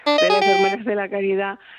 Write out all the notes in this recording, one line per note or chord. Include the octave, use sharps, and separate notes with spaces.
D4
D#5
G#4
G4